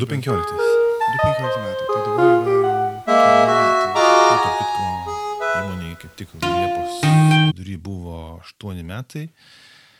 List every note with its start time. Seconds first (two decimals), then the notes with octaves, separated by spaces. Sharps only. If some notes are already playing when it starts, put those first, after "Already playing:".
0.28 G#4
0.58 A#4
1.01 A5
1.18 D#5
1.43 C5
1.89 G#4
2.18 F4
2.46 G4
2.63 F#5
3.07 G#3 A#3 E5
3.47 F#4 E5
3.95 F4 F#4 G#4 D#5 A#5 D6
4.36 G#5 A#5
5.06 G#4
5.40 B4 E5
6.42 F4
7.03 D#3
7.31 G5